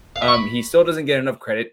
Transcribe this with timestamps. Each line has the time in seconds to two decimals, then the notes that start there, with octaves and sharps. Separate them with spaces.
0.16 F5
0.22 E5
0.28 C#6
0.34 B5